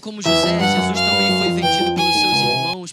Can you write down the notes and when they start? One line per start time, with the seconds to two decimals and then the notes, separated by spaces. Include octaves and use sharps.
0.25 E2 E3 E5
0.43 F2 F3
0.60 G2 G3 F#5
0.77 F#2 F#3
0.94 F#2 F#3 F5
1.11 G2 G3
1.29 F#2 F#3
1.46 F2 F3
1.63 E2 E3 G5
1.80 F2 F3
1.97 E2 E3 G#5
2.14 D#2 D#3
2.32 C#2 C#3
2.42 B2
2.49 C3